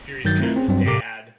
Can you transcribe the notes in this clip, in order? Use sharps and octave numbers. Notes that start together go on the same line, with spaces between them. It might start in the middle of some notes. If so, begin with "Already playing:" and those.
G2 D#3 F#3 G6 A6
A3 C4 E4 F4 A#4
C4 C#4 G#4
G2 F#3 C4
A2 C3 G4 A4 A#4 D6